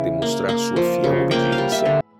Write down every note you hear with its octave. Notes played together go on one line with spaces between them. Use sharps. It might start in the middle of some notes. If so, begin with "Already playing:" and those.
Already playing: C#3 E3 F5
A#3
A#3
F3
C#3
A#3 G5
F5
G3
E5
D3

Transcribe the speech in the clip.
demonstrar sua fiel obediência.